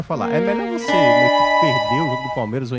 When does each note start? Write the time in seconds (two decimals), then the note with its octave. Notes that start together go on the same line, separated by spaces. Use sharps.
0.14 A#3
0.88 D4 D#5 G#5 B5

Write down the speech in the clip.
a falar, é melhor você meio que perder o jogo do Palmeiras ou